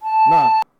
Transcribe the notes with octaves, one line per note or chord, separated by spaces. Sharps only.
A5